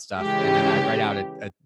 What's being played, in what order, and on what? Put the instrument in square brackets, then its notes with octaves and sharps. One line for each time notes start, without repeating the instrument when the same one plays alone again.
[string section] C#3 E3 G#3 G4